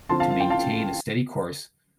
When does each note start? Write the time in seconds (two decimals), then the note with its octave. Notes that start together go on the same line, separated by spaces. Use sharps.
0.09 D3 F3 C4 A5 C6
0.20 F5 A5
0.31 F5
0.40 G5
0.50 F5 A5